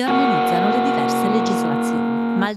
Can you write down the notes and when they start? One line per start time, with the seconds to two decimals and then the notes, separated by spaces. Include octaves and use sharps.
0.08 A#3 F#4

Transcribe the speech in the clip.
armonizzano le diverse legislazioni. Ma il